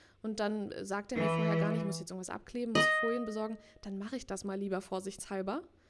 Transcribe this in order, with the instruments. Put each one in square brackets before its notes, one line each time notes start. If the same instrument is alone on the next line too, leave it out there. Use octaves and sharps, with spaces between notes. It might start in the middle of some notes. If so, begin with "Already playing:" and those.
[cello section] E3
[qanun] D#5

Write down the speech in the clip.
und dann sagt er mir vorher gar nicht, muss ich jetzt irgendwas abkleben, muss ich Folien besorgen, dann mache ich das mal lieber vorsichtshalber.